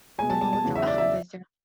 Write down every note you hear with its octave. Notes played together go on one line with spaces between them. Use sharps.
B2 G#3 G#5
A5
A5
A5
E2 C#3 F#3
E5
D5
E5